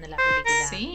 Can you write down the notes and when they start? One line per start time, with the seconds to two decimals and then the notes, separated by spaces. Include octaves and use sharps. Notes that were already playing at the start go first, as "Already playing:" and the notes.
0.18 C5
0.46 A#4